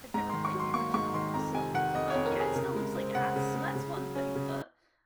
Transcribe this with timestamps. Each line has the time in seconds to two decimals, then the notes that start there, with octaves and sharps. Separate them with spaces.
0.14 G#2 A#5
0.30 D#3 C6
0.45 C#6
0.54 F#3
0.60 C6
0.74 A#3 C#6
0.94 G#2 C#6
1.14 D#3 C6
1.34 F2 A#5
1.54 C3 G#5
1.74 D#3 F#5
1.95 F2 D#5
2.10 F2 C#5
2.25 A#4
2.35 C3
2.40 G#4
2.54 C#3 A#4
2.75 G#3
2.96 C4
3.15 C#3 F#5
3.36 C#3
3.55 G#3
3.76 C#3
3.96 F#3
4.15 C#4
4.35 C#3